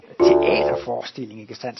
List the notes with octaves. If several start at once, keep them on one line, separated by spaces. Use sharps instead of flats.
D2 F4 F#4